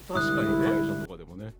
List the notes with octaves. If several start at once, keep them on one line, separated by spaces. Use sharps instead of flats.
C2 G#2 D3 G3 E4 D#6 F#6